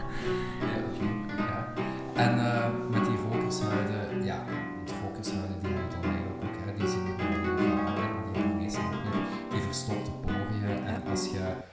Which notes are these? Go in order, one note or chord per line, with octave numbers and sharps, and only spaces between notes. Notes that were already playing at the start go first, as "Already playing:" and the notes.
Already playing: C3 E3 G3 C#4
B2 F#3
G2 E3 G3 E4
G#2 F3
D4
A#2 F3 D#4
C3 E3 G3
G#2 E3 G3 D4
B2 F#3
G2 D#3 F#3 C#4
C3 D#3 F#3
D#4
G2 D3 G3 D4
B2 G3
G2 D3 F3 E4
A2 E3 G3
G#2 E3 G3
B2 G3 F4
E4
E4
G2 E3 G3 F4
A2 F3
A#2 F#3 G4
G4
G4
G#2 E3 G3 G#4
G#4
F#4
G#2 D#3 G3 F4
D#4
C#4
A#3
A2 F3 A3
G#2 E3 G3
C3 F3 G#3
A#3
A3
G2 E3 G3 A#3
C4
C3 F3 C4
C3 D#3 G3
G#2 F3 B3
C3 D#3 G3
G2 D3 F#3
C3